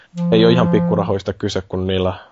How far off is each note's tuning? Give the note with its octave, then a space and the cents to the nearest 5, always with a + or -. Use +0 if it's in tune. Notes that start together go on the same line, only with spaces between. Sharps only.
F3 -20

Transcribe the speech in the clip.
ei ole ihan pikkurahoista kyse, kun niillä